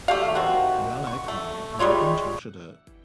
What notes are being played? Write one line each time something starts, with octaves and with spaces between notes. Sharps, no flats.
A3 G4 F5
D#3 C4 F#4
C#6
A3
G3 G#3 F4 C#5